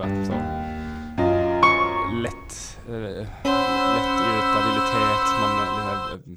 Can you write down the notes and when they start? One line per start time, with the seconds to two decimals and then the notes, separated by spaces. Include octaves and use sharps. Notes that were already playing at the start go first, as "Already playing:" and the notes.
0.03 G2
0.31 D#2
1.18 F#2 F4 D#5
1.63 C#6
3.45 C#4 C5 F#5 B5 E6